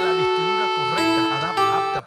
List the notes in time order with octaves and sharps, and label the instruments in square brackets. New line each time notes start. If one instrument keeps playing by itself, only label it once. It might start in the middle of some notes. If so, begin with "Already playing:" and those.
Already playing: [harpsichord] F#4 [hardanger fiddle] A4
[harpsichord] E4
G4